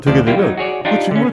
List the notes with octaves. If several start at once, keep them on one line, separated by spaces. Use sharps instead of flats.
D2 F3 D5 A5
G3 A#3 E4 F4 G4
F#3 D#4
F#4 G#4 C#5 D5
D4 D#4 F4 G4
D3 C#4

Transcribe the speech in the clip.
되게 되면 그 직무를